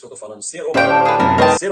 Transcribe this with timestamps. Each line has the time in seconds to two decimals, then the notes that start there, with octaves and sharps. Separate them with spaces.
0.74 D2 A2 C#4 G4 C5 E5 F5 G5
0.91 A5
1.05 G#4 B4
1.20 F#2 C3 E4 A#4
1.38 G#3 B3 D#4 A#4 C#5 G5 A5